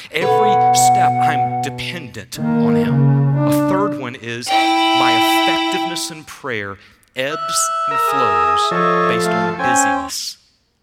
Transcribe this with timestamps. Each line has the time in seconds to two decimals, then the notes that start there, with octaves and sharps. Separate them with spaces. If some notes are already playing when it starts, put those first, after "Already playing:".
0.21 B2 A4 B4 C#5 F#5
2.37 D#3 A#3
2.89 C#3
3.34 D4
4.47 E4 G5
7.31 E5 F#6
7.91 A#4 E6
8.07 G#4 D#6
8.71 F3 A4 C#5 D#5
9.24 A3 F5
9.59 C#4 C5 G5 G#5